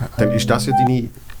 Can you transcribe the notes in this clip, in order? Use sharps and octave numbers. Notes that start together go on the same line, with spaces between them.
B2 G#3 B3 D5
G5